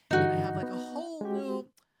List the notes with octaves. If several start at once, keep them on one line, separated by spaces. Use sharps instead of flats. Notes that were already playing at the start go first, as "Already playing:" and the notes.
G2 D3 E3 D#4 F#4
B3
G#3 F#4 G4